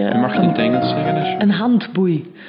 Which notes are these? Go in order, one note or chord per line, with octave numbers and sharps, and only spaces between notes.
G#3 F#5
D#2 F5
F#3 D#5
F5
B1
D#5
F#3 F5
F#5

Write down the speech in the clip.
Je mag het in een, zeggen als je... een handboei